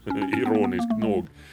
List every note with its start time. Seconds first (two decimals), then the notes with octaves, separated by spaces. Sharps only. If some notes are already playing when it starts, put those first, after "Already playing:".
0.10 C#4
0.22 C#4
0.33 C#4
0.46 B3
0.55 A#3
0.64 B3
0.79 A#3
0.90 A3
1.02 G#3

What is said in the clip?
ironiskt nog.